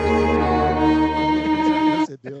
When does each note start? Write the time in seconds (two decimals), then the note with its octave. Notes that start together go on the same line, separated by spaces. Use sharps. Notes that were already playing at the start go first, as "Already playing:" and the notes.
Already playing: D#2 D#3 G#4
0.40 F#4
0.78 D#4
1.15 D#4